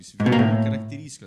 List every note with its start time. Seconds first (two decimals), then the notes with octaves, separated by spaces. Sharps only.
0.20 G#2
0.26 B2
0.32 A#3
0.39 A2